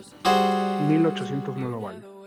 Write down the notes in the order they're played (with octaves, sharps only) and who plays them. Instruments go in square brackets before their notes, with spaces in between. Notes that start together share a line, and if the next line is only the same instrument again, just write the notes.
[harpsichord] G3 F#4 G#4 C5 F#5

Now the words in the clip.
1800 no lo vale.